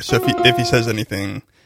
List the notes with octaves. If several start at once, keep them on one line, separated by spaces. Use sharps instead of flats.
F#4
F4
F4